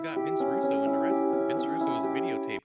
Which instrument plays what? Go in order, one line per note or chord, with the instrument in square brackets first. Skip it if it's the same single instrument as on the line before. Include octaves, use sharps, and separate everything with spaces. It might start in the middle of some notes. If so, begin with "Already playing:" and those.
Already playing: [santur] E4
G4
C#4
C#4
E4
G4
C#4
C#4
E4
G4